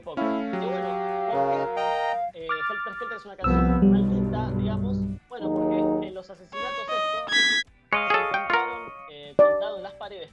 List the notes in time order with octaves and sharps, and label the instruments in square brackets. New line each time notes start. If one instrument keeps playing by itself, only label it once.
[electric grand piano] A3 C#4 [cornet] E4 [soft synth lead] F5
[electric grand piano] F#3 [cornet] G4
[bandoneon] C#3 [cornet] A#4
[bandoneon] D#5 G5 A#5
[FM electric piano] D6 F6 A6
[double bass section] C2 F3 B3 [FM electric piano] E6
[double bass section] B1 G2 [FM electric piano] G3
[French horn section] D#2 F#3 D#4 G#4
[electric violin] C#5
D#5
G#6 B6
[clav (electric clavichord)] G#3 [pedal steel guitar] C#5 D#5 F5
[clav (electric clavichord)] G#4 A4
G5
F4 A#4
[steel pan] D5